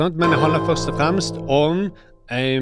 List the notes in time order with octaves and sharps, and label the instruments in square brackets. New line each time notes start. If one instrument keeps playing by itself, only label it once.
[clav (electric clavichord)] A1 G#2 E3 [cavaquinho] C5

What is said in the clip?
sånt, men det handler først og fremst om eh,